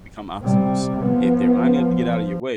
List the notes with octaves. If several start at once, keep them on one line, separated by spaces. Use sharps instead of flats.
C3 G3
F3 B3
F3